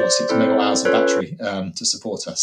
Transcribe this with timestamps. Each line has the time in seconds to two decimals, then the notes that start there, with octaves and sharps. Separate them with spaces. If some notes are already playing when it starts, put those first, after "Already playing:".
Already playing: C5 D5
0.29 C4 E4 A4
0.85 C#4 F4 A4 B4 C#5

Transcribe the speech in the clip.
got six megawatt hours of battery um, to support us.